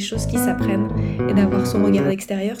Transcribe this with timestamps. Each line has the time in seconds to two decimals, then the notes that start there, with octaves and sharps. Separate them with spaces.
0.15 G#1
0.35 B3
0.60 A2
0.89 G#1
1.19 B2
1.32 F#2
1.52 B2
1.75 G2
1.98 C#3